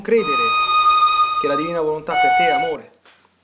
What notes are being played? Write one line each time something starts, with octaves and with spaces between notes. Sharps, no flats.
D#6
F#5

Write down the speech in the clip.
credere che la divina volontà per te è amore